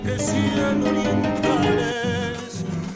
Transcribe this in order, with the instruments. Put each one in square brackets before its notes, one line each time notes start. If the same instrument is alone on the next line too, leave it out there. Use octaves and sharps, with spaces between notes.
[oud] D4
[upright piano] G#2 [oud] C4 D#4
[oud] D#4
[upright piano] G#2 [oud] D4 F4
[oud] D#4 G4
D4 F4
C4 D#4
[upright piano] D3 [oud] D#4 G4
[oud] F4 G#4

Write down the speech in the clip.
que cien orientales